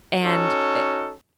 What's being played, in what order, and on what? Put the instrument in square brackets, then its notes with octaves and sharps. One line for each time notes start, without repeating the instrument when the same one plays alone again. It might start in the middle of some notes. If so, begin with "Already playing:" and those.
[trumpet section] C#4 D#4 F#4 A4